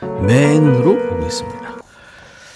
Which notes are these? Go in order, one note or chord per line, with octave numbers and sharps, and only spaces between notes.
C#3 F#3 A3
B3 B4
A#3 A#4
B3 B4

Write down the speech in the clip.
매 눈으로 보고 있습니다.